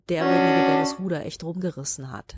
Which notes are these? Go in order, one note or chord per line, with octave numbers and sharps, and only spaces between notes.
C#4 D4 F#4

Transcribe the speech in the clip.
derjenige, der das Ruder echt rumgerissen hat.